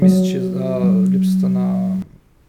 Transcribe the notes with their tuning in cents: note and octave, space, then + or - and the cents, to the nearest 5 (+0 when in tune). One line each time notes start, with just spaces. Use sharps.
F#3 +5
F#3 +25